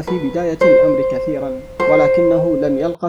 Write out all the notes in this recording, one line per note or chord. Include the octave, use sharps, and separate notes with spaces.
B4
C5
C5